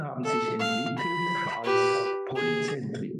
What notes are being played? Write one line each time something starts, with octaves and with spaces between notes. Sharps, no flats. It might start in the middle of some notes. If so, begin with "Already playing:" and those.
A4
F5
B5
G4 B4
G#4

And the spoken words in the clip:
haben sich entwickelt als Polyzentri,